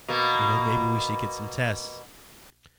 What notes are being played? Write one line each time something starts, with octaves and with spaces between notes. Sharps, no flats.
B2 A#3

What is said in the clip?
You know, maybe we should get some tests.